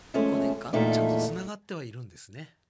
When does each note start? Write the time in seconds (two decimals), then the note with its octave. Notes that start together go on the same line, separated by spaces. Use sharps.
0.14 F3 G#3 A3 C#4
0.73 E2 A#2 A3 D#4 D5